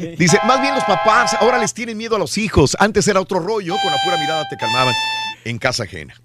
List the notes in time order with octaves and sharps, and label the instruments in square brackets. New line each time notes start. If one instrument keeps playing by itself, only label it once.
[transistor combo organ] E5 G5 G#5 C6
[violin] G5
A5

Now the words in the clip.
Dice, más bien los papás ahora les tienen miedo a los hijos. Antes era otro rollo, con la pura mirada te calmaban en casa ajena.